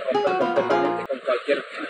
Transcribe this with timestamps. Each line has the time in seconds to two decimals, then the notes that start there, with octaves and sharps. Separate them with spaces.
0.14 G#4
0.26 F3 F#4
0.41 B3 F4
0.56 A#2 F#4
0.70 F3 F4 G#4
0.85 A#2